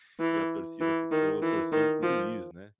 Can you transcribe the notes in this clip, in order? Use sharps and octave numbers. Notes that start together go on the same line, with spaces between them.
E3
E3
D#3
E3
D#3
F3